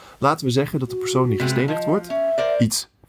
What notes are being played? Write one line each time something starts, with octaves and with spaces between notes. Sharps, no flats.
F#4
C3 G#3 B3
F3 D#5
C#4 E5
A#4 C5 D5